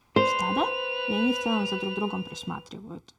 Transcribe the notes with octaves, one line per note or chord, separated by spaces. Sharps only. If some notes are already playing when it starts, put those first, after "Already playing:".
B4 C5 F7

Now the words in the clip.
стадо, и они в целом за друг другом присматривают.